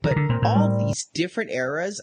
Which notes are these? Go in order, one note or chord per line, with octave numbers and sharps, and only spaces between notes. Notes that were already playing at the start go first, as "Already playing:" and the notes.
E3 A#4
C3
D3
A#2 C4
A2
G3